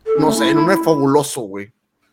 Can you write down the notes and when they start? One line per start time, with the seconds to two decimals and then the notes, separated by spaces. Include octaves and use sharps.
0.06 A4
0.17 C#4
0.27 A3
0.37 E4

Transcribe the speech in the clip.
no sé, en un fabuloso, güey?